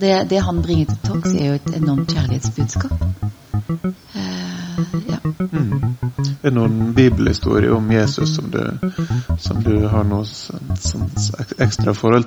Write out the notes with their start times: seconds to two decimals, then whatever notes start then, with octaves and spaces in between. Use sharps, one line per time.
0.42 F#2
0.58 E2
0.74 F#2
0.89 G#2
1.04 A2
1.14 E3
1.25 F#3
1.66 E3
1.83 E3
1.98 E3
2.08 E3
2.18 F#2
2.29 G#2
2.44 A2
2.60 A2
2.76 F#2
2.91 E2
3.01 E2
3.06 F#2
3.23 G#2
3.54 G#2
3.69 E3
3.84 F#3
4.78 E3
4.94 E3
5.09 E3
5.25 D#3
5.40 F#3
5.56 E3
5.72 C#3
5.83 A2
5.87 B2
6.03 B2
6.19 C#3
6.65 C#3
6.81 A2
6.96 G#2
7.12 E2
7.27 E2
7.43 E2
7.58 F#2
7.73 G#2
7.89 A2
8.05 C#3
8.21 D#3
8.83 F#3
8.98 E3
9.10 A2
9.14 B2
9.29 E2
9.46 F#2
9.56 G#2
9.66 F#2
9.77 E2
9.92 F#2
10.70 F#2
10.85 E2
11.01 F#2
11.17 G#2
11.64 G#2
11.79 A2